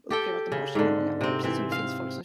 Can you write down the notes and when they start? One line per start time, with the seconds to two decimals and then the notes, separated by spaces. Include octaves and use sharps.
0.10 G4 A4 G5
0.52 C#3
0.75 G#2 D3
1.21 C3 C4
1.43 E3 C4 E5
1.72 F5